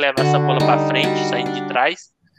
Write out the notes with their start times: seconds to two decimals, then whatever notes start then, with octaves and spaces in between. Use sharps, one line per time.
0.17 D3 F#4
0.60 G3 D#4
1.03 G3 F#4
1.46 D4